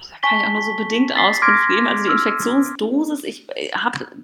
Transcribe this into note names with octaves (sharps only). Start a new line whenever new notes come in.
G#5 A5 C#6 B6 G7
A6 B6 C7
C6 D6 F6 G#6 A#6 D7
E6 F6